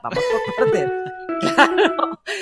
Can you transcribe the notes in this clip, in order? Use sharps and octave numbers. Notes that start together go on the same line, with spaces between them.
B4
A4
B4
A4
F#4
E4
E4
E4
F#4
E4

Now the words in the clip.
Vamos por partes. Claro.